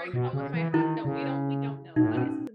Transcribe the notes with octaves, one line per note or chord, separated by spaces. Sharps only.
B2
C#3
E3
D#3 E4
C#3
B2 D#4
A2
B2 C#4